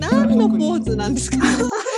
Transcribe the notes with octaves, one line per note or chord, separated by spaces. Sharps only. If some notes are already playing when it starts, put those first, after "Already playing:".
Already playing: F2 D3
A3 C4
B3
A3 C4
C2 B2
C4
B3 D4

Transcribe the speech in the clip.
何のポーズなんですか